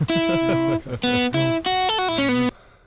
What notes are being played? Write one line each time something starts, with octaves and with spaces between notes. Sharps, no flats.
E4
B3
E4
F#4
A4
F#4
E4
C#4
B3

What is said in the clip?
Men Ja, exakt. Ja. Jajamän.